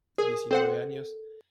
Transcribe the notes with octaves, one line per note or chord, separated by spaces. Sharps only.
G#4 A#4
C4 A4 C5 F#5